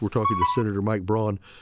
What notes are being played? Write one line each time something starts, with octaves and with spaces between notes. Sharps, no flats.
C#6
B5